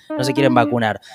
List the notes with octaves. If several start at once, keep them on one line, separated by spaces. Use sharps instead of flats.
D#4
D4
D#4
D4